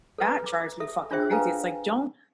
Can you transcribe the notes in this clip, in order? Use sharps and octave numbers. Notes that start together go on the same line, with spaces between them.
A4 B4 A#5
D6
A4 E5
D4 F4 G#4 C5 E5 G5
A4 B4 F5 G5 G#5 A#5